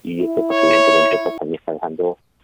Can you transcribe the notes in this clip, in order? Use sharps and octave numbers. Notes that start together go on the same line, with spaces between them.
E4
C#5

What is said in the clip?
Y este, pues evidentemente, pues también está dejando